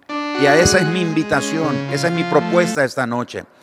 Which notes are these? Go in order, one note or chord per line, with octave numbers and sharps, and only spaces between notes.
D4
F#4
G#3
G#3
G#3
C#4
C#3
F4
F3
A3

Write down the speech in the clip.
Y a esa es mi invitación, esa es mi propuesta esta noche.